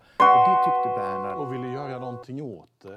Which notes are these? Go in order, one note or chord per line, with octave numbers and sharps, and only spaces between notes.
F#4 B4 C6